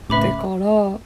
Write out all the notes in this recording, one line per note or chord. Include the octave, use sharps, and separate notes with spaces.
A2 C#3 B4 E5 B5 D6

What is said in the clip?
てから